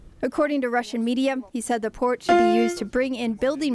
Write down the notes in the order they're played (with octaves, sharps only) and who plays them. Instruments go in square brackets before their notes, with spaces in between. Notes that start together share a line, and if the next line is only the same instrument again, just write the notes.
[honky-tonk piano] F4